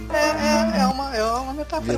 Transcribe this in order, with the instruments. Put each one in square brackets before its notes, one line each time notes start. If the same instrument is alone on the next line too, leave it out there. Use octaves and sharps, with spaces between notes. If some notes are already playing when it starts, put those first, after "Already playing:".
[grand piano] E4
D#4
[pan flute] A3
[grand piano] E4
[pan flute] G3